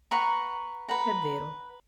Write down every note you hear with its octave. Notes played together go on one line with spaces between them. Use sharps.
B4 F#5 A#5 C#6
B4 F#5 A#5